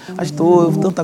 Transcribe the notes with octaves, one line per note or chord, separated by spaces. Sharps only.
F#3
D3
G3
D#3
G3